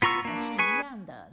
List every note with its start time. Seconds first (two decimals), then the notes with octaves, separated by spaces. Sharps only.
0.02 B3 F4 A#5 C#6 E6
0.25 A#3 D4
0.58 G#4 B4 G#5 C#6